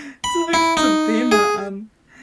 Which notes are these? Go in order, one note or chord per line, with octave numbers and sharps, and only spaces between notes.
B5
E4
D#4
G#4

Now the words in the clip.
zurück zum Thema. Ähm,